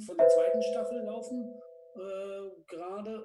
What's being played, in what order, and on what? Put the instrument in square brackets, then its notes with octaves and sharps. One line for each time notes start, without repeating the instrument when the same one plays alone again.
[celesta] B4 C5 E5